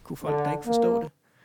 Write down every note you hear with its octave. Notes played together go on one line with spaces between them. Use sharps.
D3
A#3